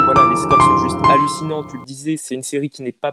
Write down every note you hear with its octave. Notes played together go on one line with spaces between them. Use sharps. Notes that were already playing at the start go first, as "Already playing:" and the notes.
Already playing: E6
D6
D6
C6
C6